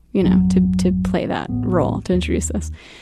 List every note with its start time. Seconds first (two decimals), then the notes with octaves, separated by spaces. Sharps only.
0.20 G#1 F2 F#3
1.48 D1 A1 B3
2.12 D#2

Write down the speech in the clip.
you know, to to play that role, to introduce this.